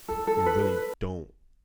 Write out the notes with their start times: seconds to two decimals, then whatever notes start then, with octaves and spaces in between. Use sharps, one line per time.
0.08 A4
0.27 A4
0.46 B4
0.65 B4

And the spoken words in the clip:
you really don't